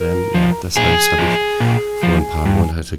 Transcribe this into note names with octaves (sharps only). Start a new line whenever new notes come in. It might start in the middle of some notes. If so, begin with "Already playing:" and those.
Already playing: A#4
F3
A#2 G#4
F3
A#2
F3
G2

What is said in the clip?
ähm, ja, das Haus habe ich vor ein paar Monaten